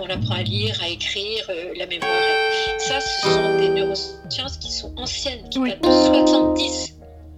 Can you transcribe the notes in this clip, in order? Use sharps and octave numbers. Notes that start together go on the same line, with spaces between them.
A#1 G#2
A4 C#5 G5
G5
E2 G3 D#5
C4 D#4 F4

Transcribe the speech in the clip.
on apprend à lire, à écrire, euh, la mémoire. Ça, ce sont des neurosciences qui sont anciennes, qui datent de 70.